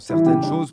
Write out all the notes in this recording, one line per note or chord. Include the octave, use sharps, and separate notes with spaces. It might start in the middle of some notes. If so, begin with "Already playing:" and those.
E3 G3 E4
C#3 G4
G3 D4